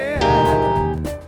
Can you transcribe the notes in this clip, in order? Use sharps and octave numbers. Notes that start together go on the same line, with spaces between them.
C#2 A#2 D3 D#3 G4 G#4 A#5